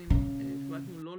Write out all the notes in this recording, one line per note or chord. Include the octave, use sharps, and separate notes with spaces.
C#3